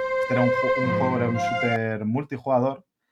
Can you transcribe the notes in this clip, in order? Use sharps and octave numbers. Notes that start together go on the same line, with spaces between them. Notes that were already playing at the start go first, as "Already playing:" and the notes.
Already playing: C5
G#2 F3 A#3
F5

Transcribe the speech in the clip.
Este era un, un juego, era un shooter multijugador